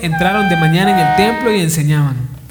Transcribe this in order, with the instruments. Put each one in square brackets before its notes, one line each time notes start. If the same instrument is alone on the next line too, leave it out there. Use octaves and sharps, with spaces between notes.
[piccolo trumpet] G5
[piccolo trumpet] D#4 [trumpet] F#5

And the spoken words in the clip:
entraron de mañana en el templo y enseñaban.